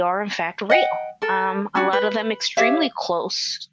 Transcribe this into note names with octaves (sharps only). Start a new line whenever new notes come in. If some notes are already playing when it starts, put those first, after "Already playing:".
D#5 F#5 G5
A4 A#4
C#4 D4 F#4
B4
G4 C#5 E5 F5